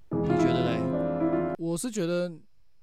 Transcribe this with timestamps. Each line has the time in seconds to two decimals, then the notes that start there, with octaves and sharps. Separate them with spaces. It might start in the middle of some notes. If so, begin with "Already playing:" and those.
0.11 F2 E3 G#3
0.30 F4
0.39 E4
0.67 C4
0.93 D4
1.20 E4
1.33 F4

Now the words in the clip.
你觉得嘞？我是觉得